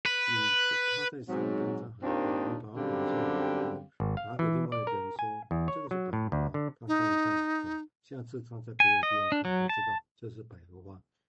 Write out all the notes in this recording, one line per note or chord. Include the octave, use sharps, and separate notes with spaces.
B4
G#2 F#3 C4
D#2 A#2 D#3 C4 D4 F4
F#2 D3 G3 C4 G4 F5
G#1
F5
E3
D5
A#4
G#5
E2
C#5
F#3
A2
D2
D3
D#4
G#5
D#5
D4
F#3
A5